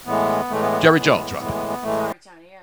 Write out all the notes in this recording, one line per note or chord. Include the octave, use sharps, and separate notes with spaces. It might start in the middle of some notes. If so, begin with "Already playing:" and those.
A2 E3 G#3 B3
A2 E3 G#3 A3
B3
B3
B3
A2 E3 G#3
A2 E3 G#3 B3
B3
B3
A2 E3 G#3 A3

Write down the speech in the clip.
Jerry Jones, Robin, Sorry, Tony.